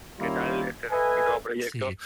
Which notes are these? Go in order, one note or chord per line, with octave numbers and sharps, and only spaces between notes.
D#3 G3 A#3 C#4 E4 F4
A4 B4 D#5 E5 G#5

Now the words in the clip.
¿Qué tal? Este es mi nuevo proyecto